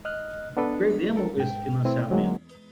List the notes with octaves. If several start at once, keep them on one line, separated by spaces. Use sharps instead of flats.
D#5 F6 F#6
B3 D4 A4 B4
D4 A4 A#4
G#2 G5
A3 C4 E4 B4
D2 F#3 G#3 A#3